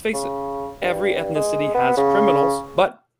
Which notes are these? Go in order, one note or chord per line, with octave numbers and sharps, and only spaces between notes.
C#3
G2
G#3
B3
C#3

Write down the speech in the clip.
face it, every ethnicity has criminals, but